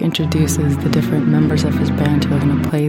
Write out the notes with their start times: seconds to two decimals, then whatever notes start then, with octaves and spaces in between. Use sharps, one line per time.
0.16 F2 C#3 E3
0.77 A#2 F#3 A#3
1.36 F2 C3 D#3 G3 B3